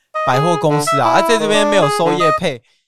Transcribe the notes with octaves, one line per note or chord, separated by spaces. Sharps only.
D#5
G#4
D3
E5
E4
D#3
D4
G#4
D3
D#5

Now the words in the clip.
百货公司啊，啊，在这边没有收业配，